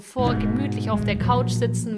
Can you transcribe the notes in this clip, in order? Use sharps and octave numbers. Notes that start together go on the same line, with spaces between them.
G#2 B2
D#1 A1 G#3
A#2 F3 F#3 A#3